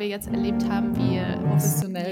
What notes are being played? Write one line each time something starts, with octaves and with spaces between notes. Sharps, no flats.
D2 G3 A#3
F2 G#2 B2 F#3 A3 C4
D3 D#3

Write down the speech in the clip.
wir jetzt erlebt haben, wie professionell